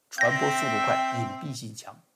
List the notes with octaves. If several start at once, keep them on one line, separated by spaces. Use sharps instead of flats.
C4 E5 G5 G6 A#6